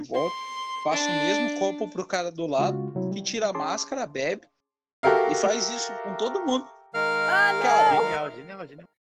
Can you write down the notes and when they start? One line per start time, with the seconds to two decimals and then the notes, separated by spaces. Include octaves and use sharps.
0.14 C6
0.92 D4
2.58 C#3 G#3 F4 F#4
2.95 C3 F#3 E4
3.12 G3
3.55 C#4 G#4 A5 C6 D6
5.03 F#4 G4 A4 A#4 E5 F5
6.94 D#3 G#3 A#4 F5 F6